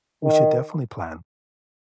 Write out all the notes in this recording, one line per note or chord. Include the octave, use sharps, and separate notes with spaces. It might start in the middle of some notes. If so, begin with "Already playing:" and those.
D#3